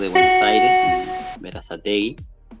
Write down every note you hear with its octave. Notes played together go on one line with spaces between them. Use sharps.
F#4